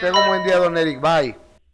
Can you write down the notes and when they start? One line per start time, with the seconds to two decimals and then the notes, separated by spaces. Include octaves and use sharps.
0.14 D#5 B5